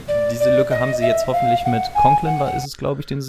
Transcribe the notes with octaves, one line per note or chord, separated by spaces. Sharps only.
D5
D5
D#5
E5
F5
F#5
G#5
F#5
F#5